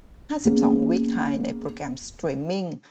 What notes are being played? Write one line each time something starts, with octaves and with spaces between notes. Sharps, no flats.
A#3 B3 C#4 G#4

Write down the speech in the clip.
52 week high ในโปรแกรมสตรีมมิ่ง